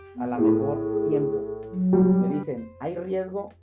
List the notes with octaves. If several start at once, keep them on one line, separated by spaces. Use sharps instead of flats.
B3
A2 G#4
F#3
G3